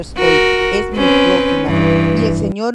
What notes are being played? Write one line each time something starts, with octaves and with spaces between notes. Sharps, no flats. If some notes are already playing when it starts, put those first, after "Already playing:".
F#4 A#4
C4 C#4 B4
G2 E3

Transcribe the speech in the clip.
estoy es mi prójimo. Y el Señor